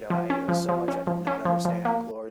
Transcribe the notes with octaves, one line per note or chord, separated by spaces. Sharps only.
F3
C#4
F3
F3
C#4
F3
C#4
F3
F3
A#3